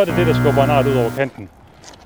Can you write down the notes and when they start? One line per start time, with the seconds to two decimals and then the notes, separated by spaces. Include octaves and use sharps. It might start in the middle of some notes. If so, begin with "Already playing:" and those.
0.09 B1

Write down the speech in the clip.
er det det, der skubber en art ud over kanten.